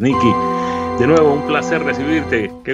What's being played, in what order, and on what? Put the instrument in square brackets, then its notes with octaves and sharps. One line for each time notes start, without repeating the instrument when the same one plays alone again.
[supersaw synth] F2 G4 C7 [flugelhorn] B3 [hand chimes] B5 C6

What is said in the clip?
Nicky, de nuevo, un placer recibirte. Qué